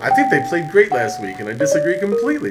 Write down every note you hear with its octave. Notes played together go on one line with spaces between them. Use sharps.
G5
F#5
C#5
D5
A#4